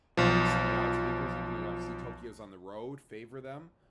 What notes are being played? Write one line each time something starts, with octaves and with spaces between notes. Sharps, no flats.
B1 F3